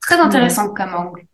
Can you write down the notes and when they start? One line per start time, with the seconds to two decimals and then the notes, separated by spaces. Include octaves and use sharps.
0.23 G#3
0.32 G3
0.40 F3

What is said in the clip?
Très intéressant comme angle.